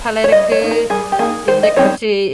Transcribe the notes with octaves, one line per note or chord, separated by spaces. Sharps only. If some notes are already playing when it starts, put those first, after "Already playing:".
C#5
G3 D#5
C#5
A#3 D#4
A#4
G3 G#4
G4
A#3 D#4 G#4
D#3 C5
D#5
G3 C4 D#4 C#5